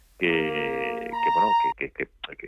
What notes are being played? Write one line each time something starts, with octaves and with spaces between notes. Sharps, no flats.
A#3
A#5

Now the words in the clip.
que, bueno que, que, que,